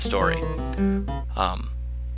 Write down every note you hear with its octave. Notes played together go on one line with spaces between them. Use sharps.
A#3
E3
D#3
C3
G3
C#3